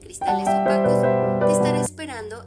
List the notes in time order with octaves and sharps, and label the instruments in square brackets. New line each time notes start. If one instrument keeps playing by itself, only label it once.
[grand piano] G5
G3 F#5 A5
G3 E5 G5
G3 C5 E5
B2 B4 D5
G3 C5 E5
G3
G3 B4 D5
B2